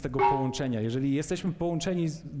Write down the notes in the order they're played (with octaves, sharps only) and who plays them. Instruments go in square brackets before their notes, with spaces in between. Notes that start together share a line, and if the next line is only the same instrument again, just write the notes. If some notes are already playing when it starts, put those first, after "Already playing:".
[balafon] G4 G#5 A#5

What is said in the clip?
tego połączenia. Jeżeli jesteśmy połączeni